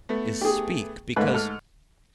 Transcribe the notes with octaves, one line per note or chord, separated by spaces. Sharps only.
A3 B3
G4 G#4
G#2 A3 A#3 B4 F#6
A4 F6